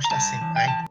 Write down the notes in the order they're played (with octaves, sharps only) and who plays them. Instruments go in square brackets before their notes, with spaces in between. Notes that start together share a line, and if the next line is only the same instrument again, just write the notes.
[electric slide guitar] A#5
G2 A5
E3
G5
A5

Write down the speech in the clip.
está sendo ainda,